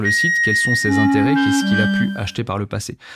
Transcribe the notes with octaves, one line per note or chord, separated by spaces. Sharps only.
A#6
C#4
G6
G3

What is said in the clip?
le site, quels sont ses intérêts, qu'est-ce qu'il a pu acheter par le passé.